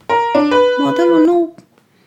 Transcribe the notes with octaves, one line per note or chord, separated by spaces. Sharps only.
A#4
D4
B4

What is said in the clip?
Modelul nou,